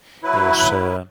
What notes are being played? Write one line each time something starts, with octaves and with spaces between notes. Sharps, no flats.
F#3 E4 B4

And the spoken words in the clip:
és